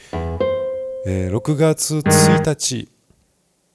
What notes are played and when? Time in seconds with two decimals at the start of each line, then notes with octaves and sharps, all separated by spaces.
0.13 E2
0.40 C5
2.06 G2 D#3 G#3